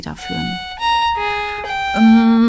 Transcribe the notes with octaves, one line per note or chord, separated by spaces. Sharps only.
F#5
A#5
G#4
G5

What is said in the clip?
da führen?